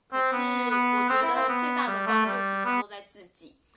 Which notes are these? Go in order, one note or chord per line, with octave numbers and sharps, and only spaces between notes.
C4
B3
B3
C4
E4
C4
B3
G3
A3
G3
B3